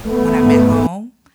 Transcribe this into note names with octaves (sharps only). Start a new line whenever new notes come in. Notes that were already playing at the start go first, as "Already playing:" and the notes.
A3 B3
G#2